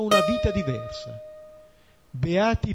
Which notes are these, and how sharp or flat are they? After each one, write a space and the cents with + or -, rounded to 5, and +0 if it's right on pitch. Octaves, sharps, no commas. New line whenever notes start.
D#5 -15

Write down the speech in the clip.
una vita diversa beati